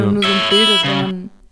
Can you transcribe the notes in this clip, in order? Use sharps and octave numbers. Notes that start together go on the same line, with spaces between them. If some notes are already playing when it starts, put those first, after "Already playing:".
C#5 E5
E4
C#3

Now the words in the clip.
einfach nur so ein Bild ist, wenn man,